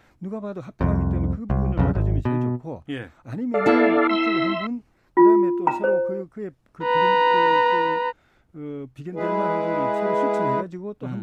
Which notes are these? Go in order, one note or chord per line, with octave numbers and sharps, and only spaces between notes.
C2 F2
C2
B1 F2 C#3
G#1
B2
A4 D5 F5
B3 E4 A5
E5 C6 E6
F4
A#5
C5
B4 A#5
G#3 E4 G#4 B4